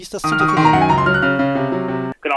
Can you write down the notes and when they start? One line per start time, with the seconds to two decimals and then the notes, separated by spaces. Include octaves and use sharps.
0.24 D#3 D#6
0.32 F6
0.40 D#3 D#6
0.48 C#6
0.57 D#3 C6
0.65 A#5
0.73 F#2 F#5
0.81 G#5
0.89 C#2 A#5
0.98 C6
1.06 F#3 F6
1.14 F#6
1.22 C#3 F6
1.39 C#3
1.55 C3
1.72 F#3
1.88 C3